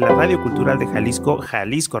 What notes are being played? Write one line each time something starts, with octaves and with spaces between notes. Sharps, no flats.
C5
F2 G4 B4
D3 G3
F2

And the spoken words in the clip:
la Radio Cultural de Jalisco, Jalisco